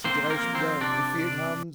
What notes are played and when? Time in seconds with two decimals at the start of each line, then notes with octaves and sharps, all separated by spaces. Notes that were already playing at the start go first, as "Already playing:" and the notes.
0.04 A#3 C4 C5
0.30 A#3 A#4
0.43 F2
0.55 C4 C5
0.80 C3 D4 D5
1.19 D4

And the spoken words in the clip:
die drei Spieler gefehlt haben,